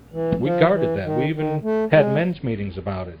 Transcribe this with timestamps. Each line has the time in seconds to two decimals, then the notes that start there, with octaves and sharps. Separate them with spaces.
0.13 E3
0.43 F3
0.73 E3
1.04 D#3
1.34 D#3
1.63 A3
1.95 G#3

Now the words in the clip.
we guarded that. We even had men's meetings about it.